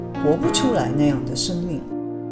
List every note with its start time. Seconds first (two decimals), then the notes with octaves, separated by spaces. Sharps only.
0.15 C#4
0.43 B2 G#3 E4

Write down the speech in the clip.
活不出来那样的生命。